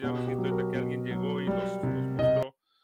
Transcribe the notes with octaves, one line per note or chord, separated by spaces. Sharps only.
B2 G4
G4
F#3
A#4
B2
F#3
G3
C3
C3 D#5